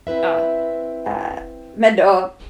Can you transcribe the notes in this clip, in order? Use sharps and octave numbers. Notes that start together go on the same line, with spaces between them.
C4 E4 B4 E5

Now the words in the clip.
Ja. Eh, men då